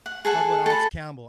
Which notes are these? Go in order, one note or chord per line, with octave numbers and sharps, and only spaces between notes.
F#5
G#4 A4 F#5 G#5
A4 B5